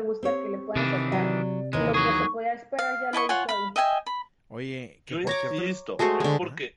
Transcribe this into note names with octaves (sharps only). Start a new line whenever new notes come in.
C4 G4 C#5
C3 D#3 E3 D4
F#3 D5
D#2 D#3 E3 G#3 D#5
F#3 G#4 C#6
F5
E4 D#5 G#5 C#6
F4 C#5 F#5 G#5
F5 B5
D#5 E5 G5 G#5
B5
C#5 A#5 D6
G#3 A3 F#4 C5
D3 G#3